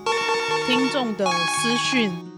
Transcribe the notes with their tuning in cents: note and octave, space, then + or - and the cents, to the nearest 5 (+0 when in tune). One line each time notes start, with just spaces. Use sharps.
A#4 -20 A5 +15 C#6 +0
G#5 +0 C#6 +5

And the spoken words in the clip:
听众的私讯